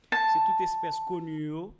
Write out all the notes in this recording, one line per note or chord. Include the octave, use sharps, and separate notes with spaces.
A5